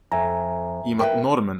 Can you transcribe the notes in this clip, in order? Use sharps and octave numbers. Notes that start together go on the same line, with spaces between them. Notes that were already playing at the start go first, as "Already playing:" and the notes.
F2 E5 G#5 A#5
A#4 B4 E5 G5